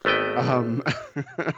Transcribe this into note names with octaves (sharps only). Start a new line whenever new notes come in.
G#1 A3 B3 D#5 G5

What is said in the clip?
Um